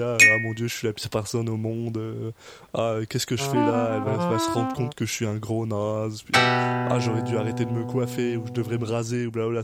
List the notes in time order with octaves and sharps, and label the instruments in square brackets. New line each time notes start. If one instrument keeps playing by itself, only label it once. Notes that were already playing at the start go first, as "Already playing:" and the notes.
[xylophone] A#6 C#7 D#7
[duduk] C#3
D4
B3
C4
C3
F3
E4
C4
D3
[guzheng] B2 G4 E5 F#5 G5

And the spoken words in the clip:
ah, ah mon dieu, je suis la pire personne au monde, euh, ah qu'est-ce que je fais là, elle va, va se rendre compte que je suis un gros naze, puis ah j'aurais dû arrêter de me coiffer ou je devrais me raser ou blablabla.